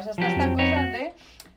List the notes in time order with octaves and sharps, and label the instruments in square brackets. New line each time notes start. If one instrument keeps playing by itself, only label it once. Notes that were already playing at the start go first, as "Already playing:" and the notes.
[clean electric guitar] F3 F#3 G4
[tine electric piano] F2 C4
[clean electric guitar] B3 D#4 C#5
F#4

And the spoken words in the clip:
O sea, está esta cosa de